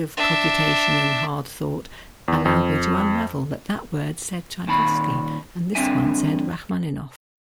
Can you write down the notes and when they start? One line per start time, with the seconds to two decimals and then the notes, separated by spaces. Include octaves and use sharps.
0.17 D4 E5
2.28 E2
2.45 F2
4.68 A#2 D#3 A5 B5
5.75 G2 D3 C4 D4 E5 G#5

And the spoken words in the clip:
of cogitation and hard thought allowed me to unravel that that word said Tchaikovsky and this one said Rachmaninoff.